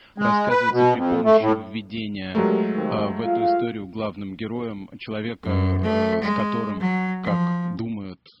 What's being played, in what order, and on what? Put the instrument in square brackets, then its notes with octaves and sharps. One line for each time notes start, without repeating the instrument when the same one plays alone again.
[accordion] G#3
B4
B2
F2
A3
A2
[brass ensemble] D3 G4 A#4 [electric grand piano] F#3 G#3 A3
[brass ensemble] D#2 D#3 C4
F4 F5
[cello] F#2
A3
G#3
F#3
F3